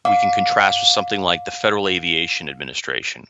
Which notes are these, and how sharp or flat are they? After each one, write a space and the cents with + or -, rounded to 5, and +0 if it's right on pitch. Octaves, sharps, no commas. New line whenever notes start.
F5 +25 D6 -15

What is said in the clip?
we can contrast with something like the Federal Aviation Administration,